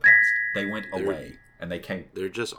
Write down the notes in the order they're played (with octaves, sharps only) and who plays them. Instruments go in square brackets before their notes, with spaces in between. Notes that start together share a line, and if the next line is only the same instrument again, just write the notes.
[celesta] G#6 A#6 B6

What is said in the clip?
Past. They went They're- away, and they came. They're just